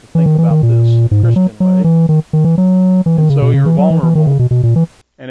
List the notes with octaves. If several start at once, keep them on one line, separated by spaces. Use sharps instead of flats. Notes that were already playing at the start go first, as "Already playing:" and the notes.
E3
D#3
E3
D#3
A#2
G#2
A#2
F#3
F#3
E3
D#3
D#3
E3
F#3
E3
D#3
C#3
B2
C#3
E3
F#3
E3
E3
D#3
C#3
B2
B2
A#2
E3